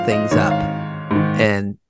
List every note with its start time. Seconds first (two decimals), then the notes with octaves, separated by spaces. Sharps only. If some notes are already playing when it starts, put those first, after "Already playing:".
Already playing: G#2 F3 F5
0.12 D#5
0.31 G#2 D#3 C#5
0.51 F5
1.11 G#2 D#3